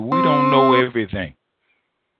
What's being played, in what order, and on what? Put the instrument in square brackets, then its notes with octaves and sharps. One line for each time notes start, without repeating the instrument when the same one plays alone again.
[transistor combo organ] C4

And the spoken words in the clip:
we don't know everything.